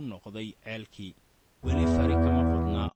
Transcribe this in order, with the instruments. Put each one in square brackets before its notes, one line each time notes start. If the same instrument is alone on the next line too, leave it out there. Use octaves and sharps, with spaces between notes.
[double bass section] E2